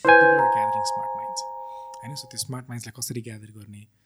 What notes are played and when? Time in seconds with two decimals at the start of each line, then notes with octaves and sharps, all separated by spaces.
0.05 E4 B4 C5 G#5 G6
0.39 A#5